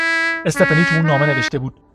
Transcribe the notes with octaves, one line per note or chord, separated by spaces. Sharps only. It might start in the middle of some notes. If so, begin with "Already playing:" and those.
Already playing: E4
C#4
D#4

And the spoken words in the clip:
استفنی تو اون نامه نوشته بود